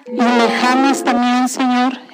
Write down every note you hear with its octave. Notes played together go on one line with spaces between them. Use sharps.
A3 A#3 B4
F4 A4 A#4 C#5 G#5 B5
A#3 F5 G5 G#5 C6 D#6
E4 F4 C5
F4 A4 F5
C#4 C#5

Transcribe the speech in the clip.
y lejanas también, Señor.